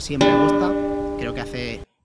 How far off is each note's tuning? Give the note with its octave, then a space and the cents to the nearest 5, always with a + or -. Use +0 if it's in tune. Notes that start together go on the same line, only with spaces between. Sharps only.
G3 +40 D4 +0